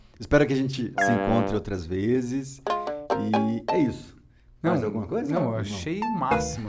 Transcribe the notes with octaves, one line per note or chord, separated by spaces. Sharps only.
G2 F5 G#6
G#3 F4
D3
F3 C4 A#4
C#4 G4 G#5
D#5 A5
E3
F#3 A3
A5
D2 D#3 B4 F5 C7 D#7